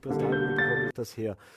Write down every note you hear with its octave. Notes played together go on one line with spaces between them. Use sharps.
D3 G3 A#3
G6
A6